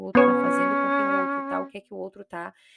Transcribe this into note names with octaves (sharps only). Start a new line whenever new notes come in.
B3 C#4 C#5